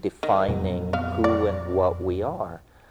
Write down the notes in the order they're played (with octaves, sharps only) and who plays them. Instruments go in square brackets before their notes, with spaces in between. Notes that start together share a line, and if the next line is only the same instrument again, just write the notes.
[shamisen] D#3
[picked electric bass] F2 A#2 F#3
[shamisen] B3 F5
D5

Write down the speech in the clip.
defining who and what we are.